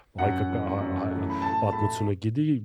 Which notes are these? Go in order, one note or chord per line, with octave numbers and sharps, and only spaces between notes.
F#2 F#5
E3 A3
F#2
E3 A3
B5
A2 A5
A3 B5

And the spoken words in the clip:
հայկական հա- հա- պատմությունը գիտի